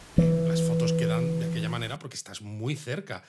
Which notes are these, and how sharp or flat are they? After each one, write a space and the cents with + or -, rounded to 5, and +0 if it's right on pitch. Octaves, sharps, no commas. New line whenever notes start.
E3 +0